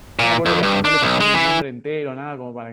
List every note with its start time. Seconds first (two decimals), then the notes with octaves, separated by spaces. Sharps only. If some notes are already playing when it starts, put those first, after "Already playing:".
0.19 A#2
0.46 F2
0.63 G2
0.85 D4
1.02 B1
1.21 G#3
1.34 E3